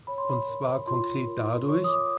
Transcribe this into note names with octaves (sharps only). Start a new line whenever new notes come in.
C#5 B5
C6
B5
A#4
F4 C6
A#4
C#5 C#6
D#6
D6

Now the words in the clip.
und zwar konkret dadurch,